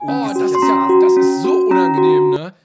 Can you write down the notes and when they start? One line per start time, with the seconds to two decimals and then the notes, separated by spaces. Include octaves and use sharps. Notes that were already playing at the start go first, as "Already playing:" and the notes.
Already playing: G#5
0.08 C#4
0.36 F#4
0.55 C6
0.62 C#4 A#5
0.89 F#4
1.17 C#4
1.44 F#4
1.71 C#4 A#5
1.98 F#4